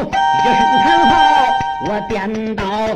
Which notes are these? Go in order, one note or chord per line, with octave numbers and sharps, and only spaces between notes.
G5 A#5